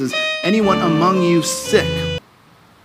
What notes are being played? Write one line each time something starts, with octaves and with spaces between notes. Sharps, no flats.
D#5
D2 D3 F#3 A3 D5
C5
F2 C#3 E3 B4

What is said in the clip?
Is anyone among you sick?